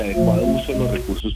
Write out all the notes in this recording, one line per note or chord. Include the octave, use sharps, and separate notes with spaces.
A#2 F3 A3
A3
B2 G#3